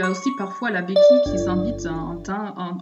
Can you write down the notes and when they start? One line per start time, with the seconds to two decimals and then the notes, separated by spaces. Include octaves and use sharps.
0.03 C#6
0.96 D5
1.26 G1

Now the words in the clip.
a aussi parfois la béquille qui s'invite en, en,